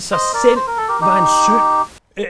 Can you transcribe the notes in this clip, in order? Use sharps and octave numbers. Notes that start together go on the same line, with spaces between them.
C5 D#5
A#4 D5
C5
A#4
A4
G4 A#4
D#4 G4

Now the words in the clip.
sig selv var en synd. Øh,